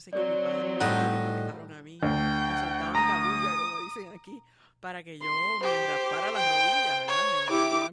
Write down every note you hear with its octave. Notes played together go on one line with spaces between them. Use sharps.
F#3 C4 D5
A2 G3 D#4 F#5
D2 G5
A#5 D#6
C6
G4 C5
G5
C#5
E4 G4 D6